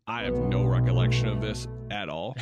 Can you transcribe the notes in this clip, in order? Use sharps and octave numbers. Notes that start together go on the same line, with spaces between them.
B1 B2 B3
A3